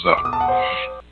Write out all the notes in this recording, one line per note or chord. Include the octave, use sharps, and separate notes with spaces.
D6
D#6
A5
F#5
C5